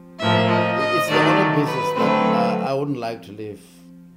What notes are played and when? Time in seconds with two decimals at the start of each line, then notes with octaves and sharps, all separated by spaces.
0.19 A2 F3 A#3 E5
0.49 D#5
0.78 D#5
1.07 D#3 F#3 A3 D5
1.66 B4
1.95 D3 F#3 A3 C4 B4